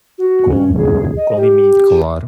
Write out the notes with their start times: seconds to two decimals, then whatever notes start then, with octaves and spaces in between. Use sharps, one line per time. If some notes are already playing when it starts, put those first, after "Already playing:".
0.18 F#4
0.51 C#4
0.76 G#4
1.16 D#5
1.37 G4